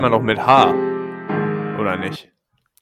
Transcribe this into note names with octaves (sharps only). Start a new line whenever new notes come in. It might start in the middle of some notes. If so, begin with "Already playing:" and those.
Already playing: F1 F2 D#3 A#3 D#4
C3 F3 G#3 C4 G4
A#1 G#2 D#3 G#3
D#3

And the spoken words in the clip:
man doch mit H. Oder nicht?